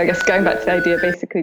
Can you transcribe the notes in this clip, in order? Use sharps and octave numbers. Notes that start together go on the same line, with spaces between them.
F#6 G#6
E4 A4 C#5
F#6 G#6
E4 G6 A6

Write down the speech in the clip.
I guess going back to the idea, basically